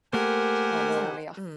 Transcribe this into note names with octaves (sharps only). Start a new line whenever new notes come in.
A3 A#3 G4 A#4 C5 F#5 G#5